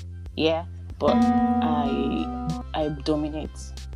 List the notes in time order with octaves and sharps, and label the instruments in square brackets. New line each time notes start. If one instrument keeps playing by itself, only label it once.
[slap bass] A#3 [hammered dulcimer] B3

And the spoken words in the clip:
Yeah, but I I dominate